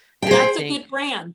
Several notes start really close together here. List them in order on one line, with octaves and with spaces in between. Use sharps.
G5 G#4 C5